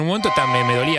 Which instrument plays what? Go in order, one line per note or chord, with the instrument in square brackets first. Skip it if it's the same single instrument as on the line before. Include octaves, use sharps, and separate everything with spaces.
[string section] D#5 F#5 G5 C6 B6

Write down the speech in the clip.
un momento me dolía